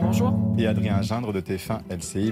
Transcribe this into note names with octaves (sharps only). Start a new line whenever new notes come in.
F#2 A2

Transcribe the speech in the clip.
Bonjour. Et Adrien Gindre de TF1 LCI.